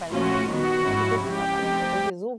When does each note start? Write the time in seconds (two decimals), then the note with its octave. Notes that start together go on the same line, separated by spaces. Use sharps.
0.11 A#2 F3 A3 C#4 F4 F#4
0.48 D#3 G3 B3 F#4
0.85 G#2 F3 G#3 C#4 E4
1.22 C#3 F3 G#3 G4
1.59 F3 A3 C4 D#4